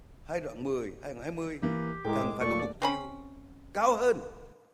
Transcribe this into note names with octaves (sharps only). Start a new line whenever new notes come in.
E3 A#3 G4
A2 G#3 A#4 G5 D6
D#2 A#2 A3 D5 C#6
C4 C#4 B5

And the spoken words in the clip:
giai đoạn 10 2020 cần phải có mục tiêu cao hơn